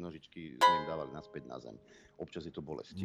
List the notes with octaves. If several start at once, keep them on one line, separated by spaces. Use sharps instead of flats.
G#3 C5 B5